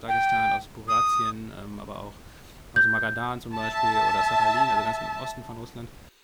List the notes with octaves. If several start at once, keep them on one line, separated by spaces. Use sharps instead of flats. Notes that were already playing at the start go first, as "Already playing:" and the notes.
G5
D#6
G6
E5 A5